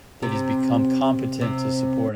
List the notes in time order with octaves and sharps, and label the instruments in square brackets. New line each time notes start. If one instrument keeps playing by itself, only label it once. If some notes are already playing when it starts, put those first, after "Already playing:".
[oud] C3
C3